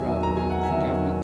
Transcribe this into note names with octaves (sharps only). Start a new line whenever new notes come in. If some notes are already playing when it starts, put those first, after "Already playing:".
Already playing: E2 D#3 F#3 E5 G#5
A#5
G#5
F#5
E5 G#5
E2 D#3 F#3